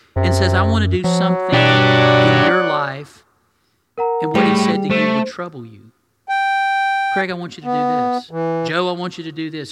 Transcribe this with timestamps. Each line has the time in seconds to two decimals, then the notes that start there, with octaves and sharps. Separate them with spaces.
0.16 F#2 C3
1.04 F3 F#3
1.53 B2 D4 G4 D5 F#5
3.98 A#4 F#5 A#5
4.35 A2 G3 G#4 G5
4.90 A3 C5
6.29 G5
7.64 B3
8.31 E3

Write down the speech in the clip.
and says, I want to do something in your life, and what He said to you would trouble you? Craig, I want you to do this. Joe, I want you to do this.